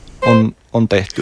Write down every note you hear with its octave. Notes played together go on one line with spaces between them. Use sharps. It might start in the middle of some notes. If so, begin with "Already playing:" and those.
C5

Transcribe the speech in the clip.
on, on tehty.